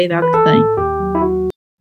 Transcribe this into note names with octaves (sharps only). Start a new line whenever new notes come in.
E3
B4
B1 A4
A2
D#2 G4
F#3
E4
D#2 F#4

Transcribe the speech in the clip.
idade que têm.